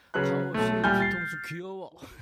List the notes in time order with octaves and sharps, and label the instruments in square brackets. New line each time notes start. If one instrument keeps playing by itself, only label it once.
[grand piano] C#3 F#3 B4 F#6
B1 A3
A#2 G3 E4 G#5 F6 G6
A6 C7